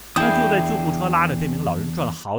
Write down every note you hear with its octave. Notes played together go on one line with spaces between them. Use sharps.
E2 D4 E4 G#4 G5 D#6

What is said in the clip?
那就在救护车拉着这名老人转了好。